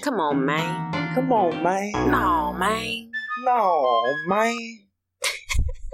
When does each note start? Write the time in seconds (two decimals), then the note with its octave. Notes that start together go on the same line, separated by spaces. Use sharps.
0.31 E2 C3 D#3
0.57 A#3 E5 F#5
0.93 D4 F4 D5
1.36 B2 B3 F4
1.51 D#3 C4 G4
1.94 B1 G#6
3.13 A6
3.29 D#6
3.59 C#6
3.82 C6
4.04 G#6
4.29 D#6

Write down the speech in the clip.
Come on, man. Come on, man. No, man. No, man.